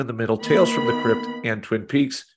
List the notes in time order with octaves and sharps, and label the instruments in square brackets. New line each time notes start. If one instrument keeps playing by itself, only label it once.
[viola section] D#3 A#3 B3 B5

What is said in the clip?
in the Middle, Tales from the Crypt, and Twin Peaks.